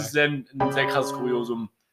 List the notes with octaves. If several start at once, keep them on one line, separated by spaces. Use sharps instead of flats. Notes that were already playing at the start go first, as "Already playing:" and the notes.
C#3 D5 G5 B5